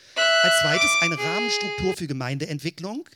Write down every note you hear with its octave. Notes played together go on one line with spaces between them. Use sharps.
E5 F#6
D6
G#4